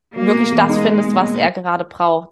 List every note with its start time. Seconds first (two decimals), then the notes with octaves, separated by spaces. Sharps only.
0.16 F#3 A#3
0.34 B2
0.52 E2
0.69 G#3 D#4
0.87 A#3
1.04 B2
1.22 A#3